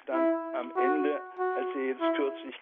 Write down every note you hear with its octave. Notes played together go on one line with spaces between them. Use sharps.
E4
F#4
F#4
E4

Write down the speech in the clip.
dann am Ende, als er jetzt kürzlich